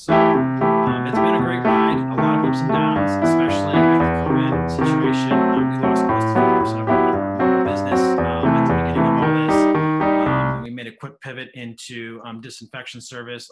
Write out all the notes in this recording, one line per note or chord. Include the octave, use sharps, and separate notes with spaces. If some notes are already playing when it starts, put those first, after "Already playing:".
E3 A3 E4 G4
C3
E3 A3 E4 G4
B2
A3 E4 G4
B2
A3 E4 G4
C3
D#3 A3
C3
D#3 A3
G2
E3 B3 E4
G2
E3 B3 E4
E2
C3 D#3
E2
C3 D#3
C3
F#3 A3 C4
C3
F#3 A3 C4
A2
F#3 B3 E4 G4
A2
F#3 B3 E4 G4
G2
F#3 C4 F#4
G2
F#3 C4 F#4
E2
C3 E3 A3
E2
C3 E3 A3
D#3
G3 D#4 G4
D#3
G3 D#4 G4
C2